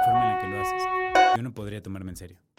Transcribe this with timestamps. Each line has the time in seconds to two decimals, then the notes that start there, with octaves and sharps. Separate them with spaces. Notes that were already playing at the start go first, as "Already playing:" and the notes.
Already playing: F#5
0.14 F#4
1.15 F#5